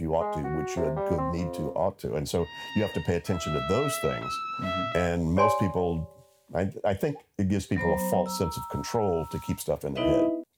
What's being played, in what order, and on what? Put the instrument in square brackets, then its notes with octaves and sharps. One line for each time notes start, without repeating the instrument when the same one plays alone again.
[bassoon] G#3
F#4
C3
G3
C4
F2
[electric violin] A#5
E5
E6
E5
[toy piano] G4 C#5 D5 G#5 C6
[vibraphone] F#3 B3 C5 A#5
A#5 E6
B3 D#4 E4 B4 D#5 E5